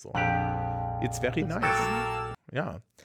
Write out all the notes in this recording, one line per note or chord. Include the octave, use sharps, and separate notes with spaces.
A#1 F2 G4 F#6
F#3 A#3 A4 G5 A5 D6 E6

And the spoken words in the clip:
so. It's very das nice. Ja.